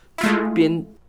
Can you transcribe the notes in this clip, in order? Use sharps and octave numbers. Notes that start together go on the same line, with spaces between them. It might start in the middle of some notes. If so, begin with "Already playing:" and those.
G#3 A3 E4 F4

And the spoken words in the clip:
编